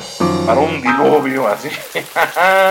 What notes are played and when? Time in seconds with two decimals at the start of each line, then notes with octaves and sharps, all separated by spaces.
0.20 F#2 D#3 F3 D6
0.85 G#5 A#5 D#6 E6 G6